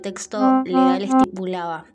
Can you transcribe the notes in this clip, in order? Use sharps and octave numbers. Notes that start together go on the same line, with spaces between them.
C4
C4
C4